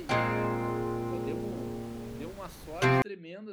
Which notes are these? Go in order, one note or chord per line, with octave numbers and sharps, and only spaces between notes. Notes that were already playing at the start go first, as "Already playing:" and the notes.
A#2 G#3 C4
C3 F3 C4